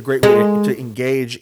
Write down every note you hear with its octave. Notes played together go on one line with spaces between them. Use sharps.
G#3